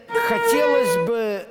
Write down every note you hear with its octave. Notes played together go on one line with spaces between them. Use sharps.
A#4
B4